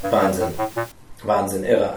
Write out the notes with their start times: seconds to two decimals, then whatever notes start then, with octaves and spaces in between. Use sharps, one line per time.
0.04 G2
0.22 G2
0.40 A2
0.58 A2
0.77 A#2